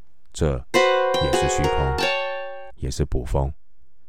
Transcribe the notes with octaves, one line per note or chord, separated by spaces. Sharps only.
F#4 B4 C5
G5
F#4 G#4
A#4
C#5 G5 A5